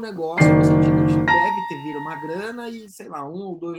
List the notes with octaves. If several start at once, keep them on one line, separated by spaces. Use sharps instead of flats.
F#1 D#3 D5 C7
A5 A#5 A#6